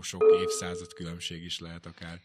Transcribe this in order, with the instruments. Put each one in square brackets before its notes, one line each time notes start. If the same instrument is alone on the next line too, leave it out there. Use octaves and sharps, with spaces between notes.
[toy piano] A4